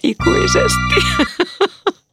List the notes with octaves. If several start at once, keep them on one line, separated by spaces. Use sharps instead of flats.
B1 D6 F6 B6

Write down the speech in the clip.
ikuisesti.